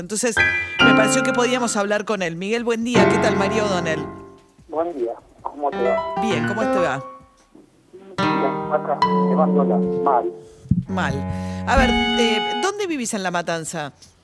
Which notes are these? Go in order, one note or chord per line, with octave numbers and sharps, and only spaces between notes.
G6 G#6 B6 D7
D3 C4 F6 D7 F7 F#7
F#1 G3 E4 F4 A5 C#7
G3
E5
B5
G4
A#2
F#6
C4
C#6
D#3 G3
F#3 C4 F4 A4 B5
F#2
A#3 G#4 F#5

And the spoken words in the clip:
Entonces, me pareció que podíamos hablar con él. Miguel, buen día. ¿Qué tal, María O'Donnell? Buen día, ¿cómo te va? Bien, ¿cómo te va? Bien, acá, llevándola mal. Mal. A ver, eh, ¿dónde vivís en La Matanza?